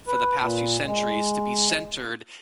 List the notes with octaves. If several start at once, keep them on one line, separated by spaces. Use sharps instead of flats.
B4
A#2
G#3